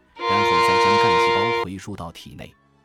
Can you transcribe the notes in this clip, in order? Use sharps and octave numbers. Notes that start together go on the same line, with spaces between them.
F4 A#4